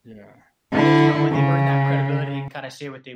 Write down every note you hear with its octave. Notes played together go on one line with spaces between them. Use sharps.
D3 E4
C#3